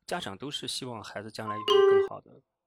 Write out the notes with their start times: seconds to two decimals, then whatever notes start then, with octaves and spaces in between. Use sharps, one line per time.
1.47 C6
1.68 G4 G#4 C6